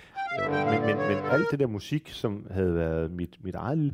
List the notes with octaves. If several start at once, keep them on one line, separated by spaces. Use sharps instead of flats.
G5
F5
G2 D3 E5
G5
F5
D5
C#5
A4
A#4